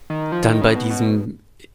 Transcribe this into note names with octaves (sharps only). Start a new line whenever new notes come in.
D#3
F3
D#3
C#3
B2
B2